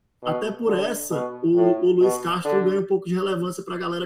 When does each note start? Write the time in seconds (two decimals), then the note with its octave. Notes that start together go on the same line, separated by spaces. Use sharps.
0.23 B2
0.67 D3
1.11 B2
1.55 A2
2.01 B2
2.44 D3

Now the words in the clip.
até por essa, o, o Luiz Castro ganha um pouco de relevância para a galera